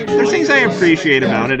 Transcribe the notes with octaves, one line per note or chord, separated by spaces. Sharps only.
F#3 A3 D4 G#4
F#3 A3 D4
G#3 C4 F4 A#4 D5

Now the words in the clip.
there's things I appreciate about it